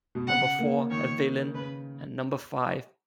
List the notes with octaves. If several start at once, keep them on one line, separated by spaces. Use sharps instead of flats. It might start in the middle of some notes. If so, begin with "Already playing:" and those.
B2
C#3 F#5
A#3
D#3 C#5
C#3 B4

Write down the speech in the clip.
Number four, a villain. And number five,